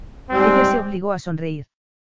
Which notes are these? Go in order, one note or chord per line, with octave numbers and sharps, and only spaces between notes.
G#2 G3 C4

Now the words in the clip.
Ella se obligó a sonreír.